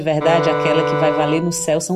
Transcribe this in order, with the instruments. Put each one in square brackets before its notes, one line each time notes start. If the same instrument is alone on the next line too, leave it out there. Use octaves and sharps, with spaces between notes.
[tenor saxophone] D3 [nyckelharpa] B4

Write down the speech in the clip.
verdade, aquela que vai valer no céu, são